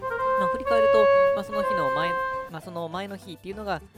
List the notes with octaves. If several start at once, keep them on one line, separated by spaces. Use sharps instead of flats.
C5
A#4
C5
C#5
C#5
C5